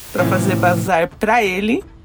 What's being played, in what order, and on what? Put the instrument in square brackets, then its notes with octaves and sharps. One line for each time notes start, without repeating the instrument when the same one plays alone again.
[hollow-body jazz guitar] A2 C3 E3 F3 C#4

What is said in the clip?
Para fazer bazar para ele.